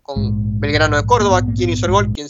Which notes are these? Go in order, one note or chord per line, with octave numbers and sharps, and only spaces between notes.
A#1 G#2 G#3
A#1 G#2
A#3
A#1 G#2 B3
A#3
B3
A#1 G#2 G#3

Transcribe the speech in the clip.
con Belgrano de Córdoba. ¿Quién hizo el gol? ¿Quién